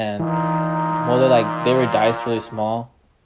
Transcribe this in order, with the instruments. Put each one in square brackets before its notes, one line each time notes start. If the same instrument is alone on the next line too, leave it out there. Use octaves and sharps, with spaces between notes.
[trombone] A#2 [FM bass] E3 [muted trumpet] D#4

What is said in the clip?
and well, they're like, they were diced really small,